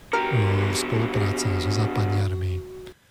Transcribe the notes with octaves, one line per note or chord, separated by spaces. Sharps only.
D3 F#4 G4 A#4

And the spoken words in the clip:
spolupráca so západňarmi,